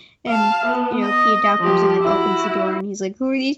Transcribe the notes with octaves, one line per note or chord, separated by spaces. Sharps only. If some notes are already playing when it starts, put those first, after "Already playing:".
F5 A5
B3
D#5
F3 G4
E4 F#4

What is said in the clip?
And you know, Piandao comes in, like opens the door, and he's like, "Who are these